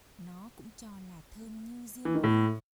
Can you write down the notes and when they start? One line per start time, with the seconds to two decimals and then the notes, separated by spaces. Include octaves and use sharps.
2.05 E3
2.14 D#3
2.24 A2